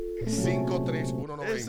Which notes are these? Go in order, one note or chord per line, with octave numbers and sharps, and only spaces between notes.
A#2
A3
C#4
F#3
C3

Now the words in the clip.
53196.